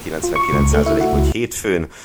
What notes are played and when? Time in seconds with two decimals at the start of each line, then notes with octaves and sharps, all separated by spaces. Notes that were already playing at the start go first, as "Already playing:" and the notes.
0.23 F4
0.36 C#6
0.53 C#2
0.73 A3
0.86 E4
1.01 F#4
1.13 C#2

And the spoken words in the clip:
99% hogy hétfőn,